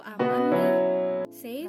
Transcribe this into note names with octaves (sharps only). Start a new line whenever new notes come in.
B2 B3 F#4
F#3 C#4 E4